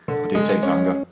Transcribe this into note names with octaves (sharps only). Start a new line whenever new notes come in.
D3
G#3
C#4